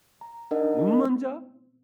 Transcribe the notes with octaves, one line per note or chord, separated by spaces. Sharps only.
A#5
D4 D#4 A#4 D#5 F#5